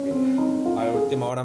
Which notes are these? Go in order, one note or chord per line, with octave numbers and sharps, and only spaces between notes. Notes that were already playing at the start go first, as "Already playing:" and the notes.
Already playing: C#4
C4
D#4
F4
G#4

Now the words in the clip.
que a la última hora